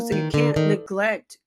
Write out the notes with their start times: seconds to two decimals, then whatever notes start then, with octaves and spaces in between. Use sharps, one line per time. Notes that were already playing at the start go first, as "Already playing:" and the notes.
Already playing: A#3
0.12 D#3
0.34 D3
0.56 D#3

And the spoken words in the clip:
So you can't neglect